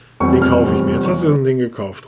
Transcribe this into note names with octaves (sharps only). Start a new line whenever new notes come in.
F1 E2 C3 G3 C#6
F6
F1 E2 C3 G3
E2 E3 G3 C#6